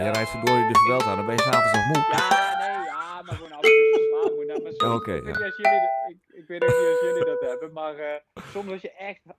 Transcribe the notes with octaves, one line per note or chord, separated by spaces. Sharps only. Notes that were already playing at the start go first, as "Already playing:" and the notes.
C6
A4
C#6
A4
D5
E5
G#5
A4
B4
G5
A4 C7 C#7 D#7
D#6
F#6
E5 G5
B4